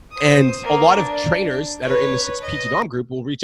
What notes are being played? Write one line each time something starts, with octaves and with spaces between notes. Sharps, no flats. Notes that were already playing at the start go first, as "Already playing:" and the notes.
C5 D#6
A#3
D4
B4 C#5
D#5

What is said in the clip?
And a lot of trainers that are in the six PT Dom group will reach